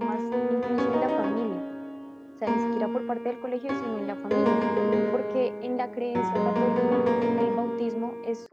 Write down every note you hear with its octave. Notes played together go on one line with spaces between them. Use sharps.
A#3
B3
B3
C#4
D#4
D#4
C#4
A#3
C#4
G#3
A#3
A#3
G#3
G#3
F#3
G#3
A#3
B3
C#4
A#3
A#3
A#3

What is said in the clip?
más incluso en la familia, o sea, ni siquiera por parte del colegio, sino en la familia, porque en la creencia católica el bautismo es